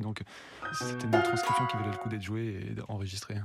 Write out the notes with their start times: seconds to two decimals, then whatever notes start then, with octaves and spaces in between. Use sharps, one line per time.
0.62 D#6 G6
0.81 B2
1.13 F4 F#4 F5 D#6
1.43 C#5 B5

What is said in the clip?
Donc c'était une transcription qui valait le coup d'être jouée et enregistrée.